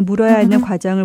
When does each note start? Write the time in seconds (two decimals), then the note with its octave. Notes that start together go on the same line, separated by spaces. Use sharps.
0.28 A#3
0.40 A#3
0.51 B3